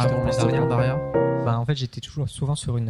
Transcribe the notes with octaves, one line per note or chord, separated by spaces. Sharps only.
C#2 C5
C5
C3 E3 A#3
A#4
C#2 C5
C3 E3 A#3 A#4 C#5